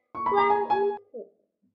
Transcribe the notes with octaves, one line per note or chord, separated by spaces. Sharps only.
C#6
B5
A#5
G#5
G#5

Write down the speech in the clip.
观音菩